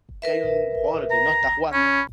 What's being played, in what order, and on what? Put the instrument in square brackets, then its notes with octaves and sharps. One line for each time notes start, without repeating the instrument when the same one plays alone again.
[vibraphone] A#4 B4 E5
[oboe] A#5
[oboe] C#4 [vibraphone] B5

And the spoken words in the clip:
que hay un jugador que no está jugando,